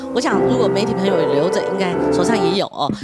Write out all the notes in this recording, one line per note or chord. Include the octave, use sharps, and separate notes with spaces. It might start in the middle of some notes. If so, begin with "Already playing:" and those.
Already playing: E2 C4
C2 C3 F3 G4
B4
A4
B4
D2 C3 F3 A4
G4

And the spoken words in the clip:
我想如果媒体朋友留着，应该手上也有哦。